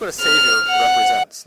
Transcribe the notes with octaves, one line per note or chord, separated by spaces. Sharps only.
F6
F#5